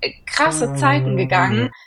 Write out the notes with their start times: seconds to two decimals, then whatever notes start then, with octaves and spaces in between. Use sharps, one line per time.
0.46 D#3
0.63 C#3
0.80 C3
1.31 C3
1.48 A#2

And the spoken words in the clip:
krasse Zeiten gegangen,